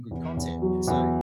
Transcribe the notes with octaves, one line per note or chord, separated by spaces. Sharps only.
E2
E2
F#3
E2